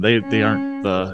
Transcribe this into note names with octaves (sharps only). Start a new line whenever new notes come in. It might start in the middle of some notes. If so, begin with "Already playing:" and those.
C#4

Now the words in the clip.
They they aren't the.